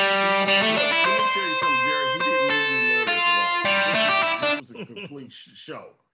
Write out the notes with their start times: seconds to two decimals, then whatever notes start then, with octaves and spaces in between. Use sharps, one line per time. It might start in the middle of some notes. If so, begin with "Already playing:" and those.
Already playing: G3
0.48 G3
0.63 A3
0.77 D4
0.92 E4
1.06 C5
1.20 C5
1.63 C5
2.21 C5
2.50 A4
3.07 F4
3.65 G3
3.95 A3
4.09 G4
4.23 E4
4.43 D4